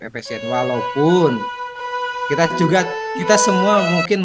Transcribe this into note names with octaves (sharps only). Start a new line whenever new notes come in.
C#5
B4
B4
A4
B4
E5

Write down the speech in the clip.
efisien. Walaupun kita juga kita semua mungkin